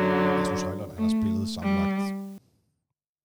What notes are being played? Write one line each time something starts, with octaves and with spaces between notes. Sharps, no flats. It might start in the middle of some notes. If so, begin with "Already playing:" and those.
Already playing: F#2 D3 F#3
A3
G3